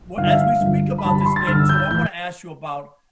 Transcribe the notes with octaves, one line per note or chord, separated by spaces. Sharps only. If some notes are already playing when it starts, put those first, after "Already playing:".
G2 D3 F3 F5
E5
F5
G2 D3 F3
B5
G2 D3 G3 A5
B5
C6
A6
G2 D3 G3 F6
E6
G6
G6
A2 E3 G6